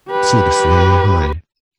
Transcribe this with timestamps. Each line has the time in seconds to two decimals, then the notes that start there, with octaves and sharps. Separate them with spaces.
0.10 G4 B4